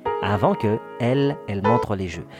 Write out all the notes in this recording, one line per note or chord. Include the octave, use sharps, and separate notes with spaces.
G#4 A#4
A4 B4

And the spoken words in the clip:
avant que elles, elles montrent les jeux.